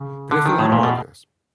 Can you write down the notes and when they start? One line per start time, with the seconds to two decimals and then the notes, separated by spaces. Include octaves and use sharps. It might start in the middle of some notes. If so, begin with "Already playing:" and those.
Already playing: C#3
0.31 D3
0.46 D#3
0.58 A2
0.72 A#2
0.83 B2